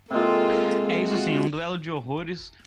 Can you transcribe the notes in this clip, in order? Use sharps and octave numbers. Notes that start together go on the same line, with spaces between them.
C3 G#3 A#3 F4 A4
F4 F#4